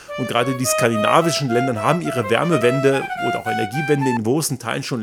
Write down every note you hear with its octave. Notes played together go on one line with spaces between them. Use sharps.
D5
C#5
D#5
D#5
E5
F5
E5
F5
E5
C5
C#5
D5
D#5
E5
G#5
G5
F#5
F5
F#5
G5
A5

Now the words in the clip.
Und gerade die skandinavischen Länder haben ihre Wärmewende oder auch Energiewende in großen Teilen schon